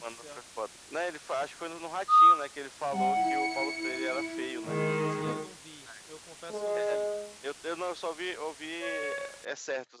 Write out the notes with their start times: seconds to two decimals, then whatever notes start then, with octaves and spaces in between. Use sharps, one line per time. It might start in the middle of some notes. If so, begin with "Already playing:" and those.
2.09 D#6
2.91 G3 F#5
3.23 E4 C#7
4.65 D#3 G#3
6.51 G#3
8.79 C#5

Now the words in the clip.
mano, do céu. Foi foda. Não, ele, acho que foi no, no Ratinho, né? Que ele falou que o Paulo Freire era feio, né? Eu não vi, eu confesso que eu não É. vi. Eu, eu não eu só vi, ouvi excertos,